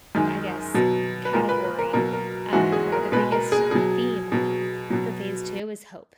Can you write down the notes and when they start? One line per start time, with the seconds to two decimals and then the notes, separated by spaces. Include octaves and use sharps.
0.15 F#2 D#3 G#3
0.74 B2 F#3
1.25 B4
1.34 A#2 G#3 A#4
1.49 B4
1.64 B4
1.79 A#4
1.93 B2 F#3 A#4
2.13 A#4
2.53 G#2 E3 G#3 F#4
2.72 G#4
2.92 A#4
3.12 B2 G#3 B4
3.32 A#4
3.52 G#4
3.71 B2 F#3 G#4
4.32 B2 F#3
4.90 B2 F#3